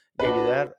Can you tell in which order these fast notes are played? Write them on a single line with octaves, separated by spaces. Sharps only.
B4 D4 F#4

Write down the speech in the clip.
y ayudar